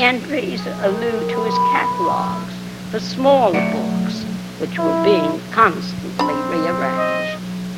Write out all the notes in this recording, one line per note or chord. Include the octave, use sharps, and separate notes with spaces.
G#4
D#3
A#4
B3
G3
E4
B4
A3
E4
F#3 A3 C#5 D5 E5 F#5
E4
C4 D4 B5
D#5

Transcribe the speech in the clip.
entries allude to his catalogs for smaller books, which were being constantly rearranged.